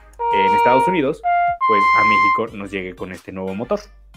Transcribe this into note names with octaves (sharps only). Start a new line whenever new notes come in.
A#4
F5
C6